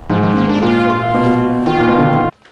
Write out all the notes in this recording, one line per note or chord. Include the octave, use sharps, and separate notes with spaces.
G#2 F3
D#3
A#3
D4
A#2 F4
B2
D#3 F4
A#2
B2
D3
D#3